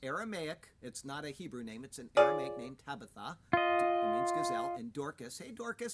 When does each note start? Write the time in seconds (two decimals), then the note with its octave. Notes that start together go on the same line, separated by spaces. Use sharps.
2.17 F4 G#4 C#5 D5
3.53 F4 D#5